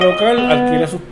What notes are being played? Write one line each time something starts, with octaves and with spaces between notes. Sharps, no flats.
D#5
B3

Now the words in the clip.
local, alquile sus